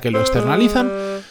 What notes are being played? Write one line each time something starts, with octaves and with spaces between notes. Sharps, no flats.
C4
G#3
G3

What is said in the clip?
que lo externalizan,